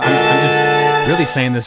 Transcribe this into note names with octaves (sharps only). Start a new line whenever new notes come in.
A#2 D3 F#3 G#3 A5
B3 F#5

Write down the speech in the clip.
I'm I'm just really saying this